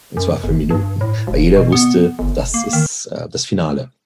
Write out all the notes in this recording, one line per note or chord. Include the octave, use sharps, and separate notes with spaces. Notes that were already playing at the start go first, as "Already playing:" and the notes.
F#2
G1
G2
A2
E1
B2
B3
G1
A#3
D#3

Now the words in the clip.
Und zwar für Minuten. Weil jeder wusste, das ist äh, das Finale.